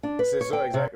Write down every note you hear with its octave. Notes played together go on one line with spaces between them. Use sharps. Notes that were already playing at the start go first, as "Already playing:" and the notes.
D4
B4
C#5
G5
C3